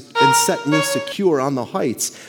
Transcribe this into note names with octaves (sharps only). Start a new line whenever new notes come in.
A#4
C#5